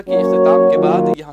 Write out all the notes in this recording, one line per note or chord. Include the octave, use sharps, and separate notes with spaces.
F#3 A#3 C#4 F#4 C#5
D#3 F#3 A#3 F4